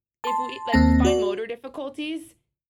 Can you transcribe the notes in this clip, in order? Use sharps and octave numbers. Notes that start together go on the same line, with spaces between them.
A5 C6
D#2 A#3 C4 A5 A#6
F#4 D5